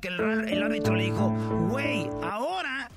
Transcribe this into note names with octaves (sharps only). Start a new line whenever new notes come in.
A3
D4
A2
A2
A3
D4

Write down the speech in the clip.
que el, el árbitro le dijo, güey, ahora,